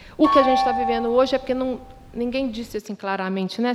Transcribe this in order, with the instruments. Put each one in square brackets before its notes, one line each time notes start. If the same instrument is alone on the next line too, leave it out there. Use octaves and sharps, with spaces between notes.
[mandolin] G5 A5 C#6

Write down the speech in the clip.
o que a gente está vivendo hoje é porque não, ninguém disse assim claramente, né?